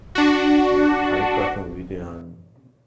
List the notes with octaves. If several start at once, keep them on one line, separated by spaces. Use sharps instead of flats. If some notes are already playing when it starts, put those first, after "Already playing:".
D4 F#4